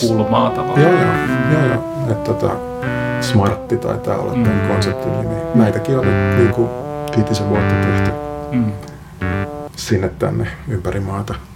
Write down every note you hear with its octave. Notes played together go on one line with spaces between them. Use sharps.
C4
F#4
G3
F#3
E3
D3
C3 E4
D4
B3
C3
B2 D4
C4
B3
G2 A3
C3
E3
G2 C3
B2
D3
F#2
G2
F#2 D3
G2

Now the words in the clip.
kulmaa tavallaan. Joo, joo. Mm. joo, joo. Että tota, Smartti taitaa olla Mm. tämän konseptin nimi. Näitäkin on nyt niin kuin viitisen vuotta tehty Mm. sinne tänne ympäri maata